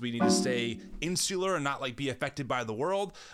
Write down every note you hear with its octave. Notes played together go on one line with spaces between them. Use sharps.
F#3 G3 A#3 D4 E4 F#4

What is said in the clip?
We need to stay insular and not like be affected by the world.